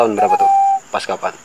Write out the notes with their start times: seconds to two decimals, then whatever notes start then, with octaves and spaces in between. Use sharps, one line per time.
0.18 F#5
0.29 G#5
0.39 G5